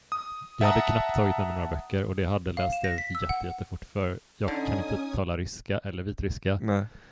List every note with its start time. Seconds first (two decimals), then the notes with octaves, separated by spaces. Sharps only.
0.12 D#6
0.61 E5 F#5 A5 A#5 D#6
2.57 F5
2.73 E7
2.84 A#6
2.98 B6
3.15 E6
3.29 F#5
4.48 D3 C#4 D#4 G#5 D#6